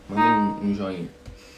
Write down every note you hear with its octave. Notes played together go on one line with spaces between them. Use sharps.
D#4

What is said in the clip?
Manda um, um joinha.